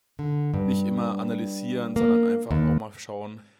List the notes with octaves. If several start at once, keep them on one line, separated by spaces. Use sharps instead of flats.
D3
G2
A#3
D#2